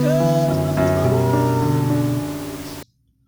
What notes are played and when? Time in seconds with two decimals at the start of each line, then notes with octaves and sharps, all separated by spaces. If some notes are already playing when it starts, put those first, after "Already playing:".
Already playing: D3 B3
0.20 E3
0.48 F#2
0.77 F#2
1.04 B2 G3
1.33 D4
1.62 D3
1.90 D4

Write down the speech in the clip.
Cause presents the watch.